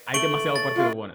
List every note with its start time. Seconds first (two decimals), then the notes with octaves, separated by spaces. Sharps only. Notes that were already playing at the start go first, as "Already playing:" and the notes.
0.14 A3 C#6 D7 F#7
0.56 A6
0.76 G#3 E4 F4